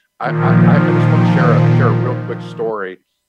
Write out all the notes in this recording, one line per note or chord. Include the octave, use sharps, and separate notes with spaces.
A#2 D#3 F3